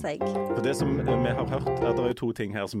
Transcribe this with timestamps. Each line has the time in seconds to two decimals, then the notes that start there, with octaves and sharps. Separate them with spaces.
0.20 G2 G3 G4 C5
0.35 G4 C5
0.50 F4 A#4
0.79 D2 C3 F3
1.08 G4 C5
1.37 C2 A#2 F3
1.66 G4 C5
1.81 F4 A#4